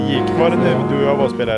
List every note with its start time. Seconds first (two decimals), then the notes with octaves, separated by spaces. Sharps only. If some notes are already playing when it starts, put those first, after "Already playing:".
Already playing: G#2 A#3
0.14 F#3 F4
0.36 F3 A#3
0.56 G#3 A#3
0.78 F3
0.89 G#3
0.99 F4
1.20 F#3 A#3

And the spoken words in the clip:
gick? Var det när Ja. du och jag var och spelade